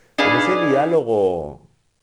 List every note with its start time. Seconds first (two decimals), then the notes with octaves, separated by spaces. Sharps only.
0.18 D4 D#4 G#4 B4 F5